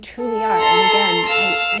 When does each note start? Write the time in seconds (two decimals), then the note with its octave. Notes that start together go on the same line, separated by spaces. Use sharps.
0.23 A4
0.58 A#5 C6
1.26 F5 E6